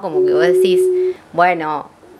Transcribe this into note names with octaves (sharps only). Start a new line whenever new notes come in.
F#4